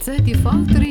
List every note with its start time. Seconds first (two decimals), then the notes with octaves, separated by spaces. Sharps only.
0.18 G#2
0.34 A1 F2
0.52 G#3 D4
0.68 B1 E2 G#2 A3